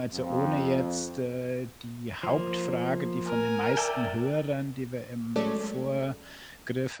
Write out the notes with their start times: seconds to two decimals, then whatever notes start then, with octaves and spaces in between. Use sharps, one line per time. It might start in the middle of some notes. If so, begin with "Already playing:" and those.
0.12 F2
2.23 F3 A#3
3.27 A#4 G#5
3.77 D5 E5 G5
5.36 F#3 G#3 A3 C#4 A4 D5